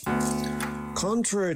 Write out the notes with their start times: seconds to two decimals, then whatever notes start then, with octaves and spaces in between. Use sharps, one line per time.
0.06 D2 B3